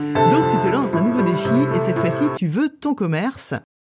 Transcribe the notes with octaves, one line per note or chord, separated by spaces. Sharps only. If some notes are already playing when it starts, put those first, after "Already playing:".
Already playing: D3
C3 A4 A5
F2
G3
A2
G3
C3
A3
A2